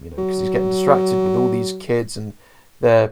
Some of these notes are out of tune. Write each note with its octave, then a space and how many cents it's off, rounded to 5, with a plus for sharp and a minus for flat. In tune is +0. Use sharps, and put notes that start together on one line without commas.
F#3 +25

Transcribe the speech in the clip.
You know because he's getting distracted with all these kids and they're